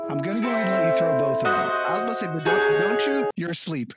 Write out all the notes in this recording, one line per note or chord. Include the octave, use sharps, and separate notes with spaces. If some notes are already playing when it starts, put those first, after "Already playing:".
Already playing: E4 G#4
A3 C4 E4 C5
F#4 C5 D#5 F#5
D#4 G#4 C#5 F#5